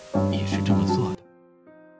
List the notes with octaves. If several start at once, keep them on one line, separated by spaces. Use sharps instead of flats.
G2 C#5
G2
G2
G2
F#3 A5